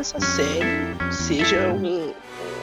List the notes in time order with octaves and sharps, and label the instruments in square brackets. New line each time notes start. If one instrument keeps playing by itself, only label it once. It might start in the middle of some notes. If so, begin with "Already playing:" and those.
[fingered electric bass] G2
[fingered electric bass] F2 [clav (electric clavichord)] C#4
[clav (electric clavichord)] E4 A4 E5
[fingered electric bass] F2 [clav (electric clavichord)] C#4
[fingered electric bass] E2
[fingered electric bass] F2 [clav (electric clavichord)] E4 A4 E5
[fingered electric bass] F2
G2
A#2